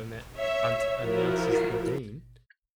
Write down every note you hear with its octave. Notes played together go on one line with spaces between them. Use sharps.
C#5 E5
F3 E4 F#4 A#4